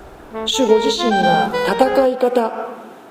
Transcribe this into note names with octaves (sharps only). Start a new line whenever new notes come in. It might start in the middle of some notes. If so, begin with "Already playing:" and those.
A3
A4
A#4
F4
G5
G5
B4
A#4
G#4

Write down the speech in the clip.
主ご自身が戦い方